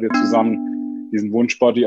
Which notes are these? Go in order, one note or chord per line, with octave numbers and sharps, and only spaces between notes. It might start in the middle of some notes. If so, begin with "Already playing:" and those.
B3 D4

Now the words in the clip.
wir zusammen diesen Wunschbody